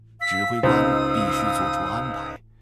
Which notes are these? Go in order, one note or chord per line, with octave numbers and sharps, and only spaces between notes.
F5 E6 B6
C#2 D#4 C5 D#6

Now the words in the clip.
指挥官必须做出安排，